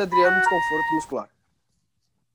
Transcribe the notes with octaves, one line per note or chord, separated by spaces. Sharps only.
B5
F#4
A#5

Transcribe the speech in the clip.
Adriano, desconforto muscular.